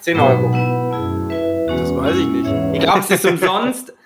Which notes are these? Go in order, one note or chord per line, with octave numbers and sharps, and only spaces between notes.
G#2 B2 F#3 B3 D#4 F#4
B3 E4 B4 F#5
F#2 A3 E4 G#4
E4 B4 E5
E2 G#3 C#4 F#4
F#2 G#3 C#4 E4
E2 G#2 C#4 G#4 C#5 E5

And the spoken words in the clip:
10 Euro. Das weiß ich nicht. Ich glaube, es ist umsonst.